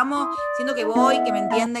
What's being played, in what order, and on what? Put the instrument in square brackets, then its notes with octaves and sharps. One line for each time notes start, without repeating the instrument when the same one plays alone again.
[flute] E4 [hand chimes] C6 D#6
[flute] D5
[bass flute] D#4 [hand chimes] A4
[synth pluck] B3 [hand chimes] E4 D#5 [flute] E5 [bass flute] F#5
[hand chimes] A#3 B3 [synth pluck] F5 A5 B5